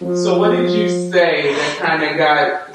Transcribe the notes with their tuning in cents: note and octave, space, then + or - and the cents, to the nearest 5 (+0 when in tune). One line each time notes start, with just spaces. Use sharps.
F3 +25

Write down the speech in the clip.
So what did you say that kind of got?